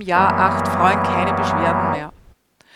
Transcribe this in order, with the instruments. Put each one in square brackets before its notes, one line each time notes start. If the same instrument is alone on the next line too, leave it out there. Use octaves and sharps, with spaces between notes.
[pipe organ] F#2 E3 F#3 G3 A#3 B3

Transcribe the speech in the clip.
Jahr acht Frauen keine Beschwerden mehr.